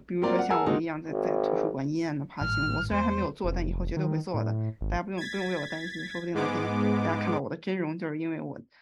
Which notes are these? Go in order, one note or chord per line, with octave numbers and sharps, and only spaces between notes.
F#3 A#3 C4 F4 A#4 D5
F#5
G#4 A#4 F#5 G#5 A5 E6
D#3 G#3 A#3 D#4 F4 F#4
G#1
G#1 A2 G3 F6
E2 G#3 B3 C5
F1
D#3
A2
G#1
G#6 A6 B6
G#2 G#3 B3 D6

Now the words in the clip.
比如说像我一样在在图书馆阴暗的爬行，我虽然还没有做，但以后绝对会做的。大家不用不用为我担心，说不定哪天大家看到我的真容，就是因为我